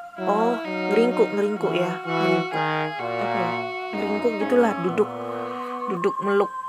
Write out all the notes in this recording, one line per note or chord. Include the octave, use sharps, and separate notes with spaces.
F#3 E4
F#3 D#4
D#4
E3 F#4
E3 F#4
D#3 G#4
A#2 F#4
F#2 D#4
G#2 C#4
A#2 B3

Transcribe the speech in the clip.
Oh, ngeringkuk, ngeringkuk ya, ngeringkuk apa ya ngeringkuk gitulah duduk duduk meluk